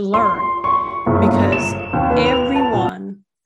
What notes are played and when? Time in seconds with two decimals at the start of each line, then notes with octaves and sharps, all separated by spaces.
0.14 C6
0.64 C#6
1.06 F#1
1.21 G1
1.52 E7
1.93 D#2
2.10 B4
2.26 F7
2.56 A5
2.73 A#2